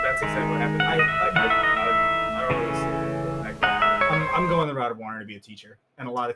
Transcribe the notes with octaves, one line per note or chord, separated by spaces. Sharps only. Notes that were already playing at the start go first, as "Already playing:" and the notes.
Already playing: E5
D#3 G#3 D#4
F#5
D#5
E5
E3 A3 D#4 F#5
E5
D#5
E5
C#3 E3 A3 C#4
G#3 D#4 F#5
E5
C#5
C#5
C5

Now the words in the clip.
That's exactly what happened to I- me. like I, I, I don't really see a need to go back right now. I'm I'm going the route of wanting to be a teacher, and a lot of